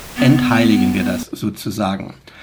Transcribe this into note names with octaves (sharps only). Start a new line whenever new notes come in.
B3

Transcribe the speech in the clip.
entheiligen wir das sozusagen.